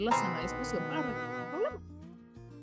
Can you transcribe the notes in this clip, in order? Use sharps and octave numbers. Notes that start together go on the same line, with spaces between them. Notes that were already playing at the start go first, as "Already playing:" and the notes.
B2 D#3 G3 G#3 B3 C4 A#5